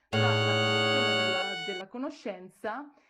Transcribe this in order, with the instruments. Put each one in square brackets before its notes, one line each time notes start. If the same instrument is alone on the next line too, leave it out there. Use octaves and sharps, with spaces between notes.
[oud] A2 [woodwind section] D4 D#4 G#4 [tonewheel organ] C#5 F6 [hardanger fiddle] F#5